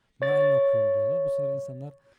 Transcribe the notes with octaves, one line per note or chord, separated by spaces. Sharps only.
C#5 A6